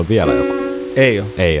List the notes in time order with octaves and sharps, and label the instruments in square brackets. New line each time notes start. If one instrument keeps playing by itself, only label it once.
[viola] C#4 [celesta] D4 F#4 B4